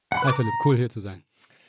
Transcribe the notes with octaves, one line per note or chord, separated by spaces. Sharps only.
F#5
B5
B4
D6
A#5